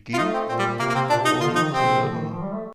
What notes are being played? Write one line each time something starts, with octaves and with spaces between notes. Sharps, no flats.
F4
A3 D#4
C4
A#2 C4
G3
C3 A#3
A#3
C3 C4
A#2 D4
C3 D#4
D3 F4
F3 D#4
D#3
C3 C4
D3
F3
D#3
F3
G3
A3